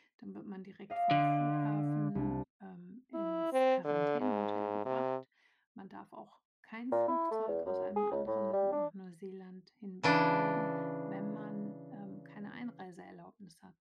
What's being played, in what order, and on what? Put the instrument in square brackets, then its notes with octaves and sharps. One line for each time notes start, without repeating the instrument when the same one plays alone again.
[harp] D#5 F5 D6
[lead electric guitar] D3 [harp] A6 C#7
[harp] C2 D4
[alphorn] E4
C4
D3
G#2
C3
[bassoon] A#2
E4
A3
E2
F#2
G#4
C#2
A2
G3
D4
[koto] C#3 E3 D4